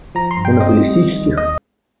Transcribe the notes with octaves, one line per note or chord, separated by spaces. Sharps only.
F3 A#5
C6
G2
G5
C4 D#5
G3
D#3
D#2
D#5